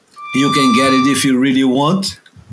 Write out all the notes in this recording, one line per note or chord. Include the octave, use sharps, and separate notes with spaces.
D6